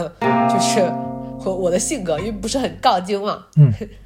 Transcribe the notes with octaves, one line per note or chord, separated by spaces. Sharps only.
C3 A#3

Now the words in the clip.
就是我我的性格，因为不是很杠精嘛，嗯，